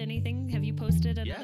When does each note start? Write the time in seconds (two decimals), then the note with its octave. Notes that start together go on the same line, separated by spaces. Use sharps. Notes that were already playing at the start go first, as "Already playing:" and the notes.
Already playing: D3
0.16 G2
0.53 D3
0.88 E2 E3